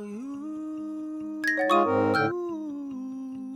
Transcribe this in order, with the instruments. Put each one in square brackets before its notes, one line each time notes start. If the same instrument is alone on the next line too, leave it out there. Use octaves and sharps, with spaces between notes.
[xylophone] G#6 A#6
C#5 F#5 A6
[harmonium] G#3 F4 [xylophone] C#6 D#6 D#7
[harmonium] G#2 C4 A#4
[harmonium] A2 D3 G5 [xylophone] E6 F6 G6